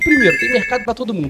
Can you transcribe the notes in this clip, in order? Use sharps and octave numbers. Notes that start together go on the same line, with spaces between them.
C7
A6
G#6
E7
C#7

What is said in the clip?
Primeiro, tem mercado pra todo mundo.